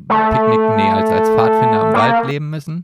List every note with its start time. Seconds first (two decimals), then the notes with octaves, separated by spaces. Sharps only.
0.10 A3
1.94 A#3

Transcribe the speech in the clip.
Picknick, nee, als, als Pfadfinder im Wald leben müssen.